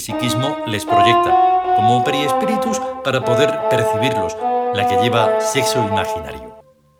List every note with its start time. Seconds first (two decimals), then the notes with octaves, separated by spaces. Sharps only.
0.10 D#4
0.87 F4
1.27 F#4
1.65 F#4
2.04 C4
3.22 A3
3.61 A3
4.39 B3
4.78 B3
5.17 A3
5.56 A3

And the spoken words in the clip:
psiquismo les proyecta, como periespíritus para poder percibirlos, la que lleva sexo imaginario.